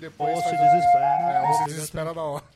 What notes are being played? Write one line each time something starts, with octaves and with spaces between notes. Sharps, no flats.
F#5
F5
G#5
F#5
F5
F#5
A#5